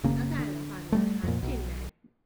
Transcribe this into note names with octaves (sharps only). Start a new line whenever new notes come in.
F#1 C#3 A#3
D3
G3 A3
F2 A#2
B1